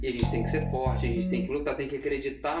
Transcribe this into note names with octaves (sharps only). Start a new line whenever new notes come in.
F1
C2
F#3